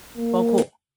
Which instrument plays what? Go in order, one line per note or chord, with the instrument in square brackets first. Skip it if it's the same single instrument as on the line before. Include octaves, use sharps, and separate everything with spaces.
[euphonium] A#3